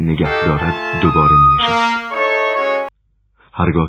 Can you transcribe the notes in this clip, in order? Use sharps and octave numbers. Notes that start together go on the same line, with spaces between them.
D#4 F#4 G4 A4 F5 G5
A3 F4 G#5 A5
D#6
A#3
D#4 E4 A4 C#5 C#6
G#3 C#4 F#4 C#5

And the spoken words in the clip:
نگه دارد دوباره می نشست. هرگاه